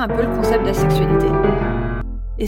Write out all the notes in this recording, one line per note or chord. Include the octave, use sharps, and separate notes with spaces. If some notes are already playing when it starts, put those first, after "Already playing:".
F#1 A#3 A#4
F#2
C#2 A3 A4
C3
D#2 G3 G4
D3
E3 G3 G4
D2
G4
C2 G#3 G#4
A#2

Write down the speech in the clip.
un peu le concept d'asexualité. Et